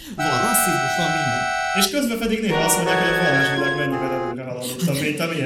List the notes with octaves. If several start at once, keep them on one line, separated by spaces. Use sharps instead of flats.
E5 F#5 G5 E6
D#3 D4 F#4 A#4
F#3 A3 D#5 F#5 A5 G#6
F4
C4 G#4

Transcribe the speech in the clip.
van rasszizmus, van minden. És közben pedig néha azt mondják, hogy a varázsvilág mennyivel előre haladottabb, mint a